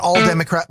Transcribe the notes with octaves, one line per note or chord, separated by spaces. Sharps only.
A3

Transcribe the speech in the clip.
all Democrat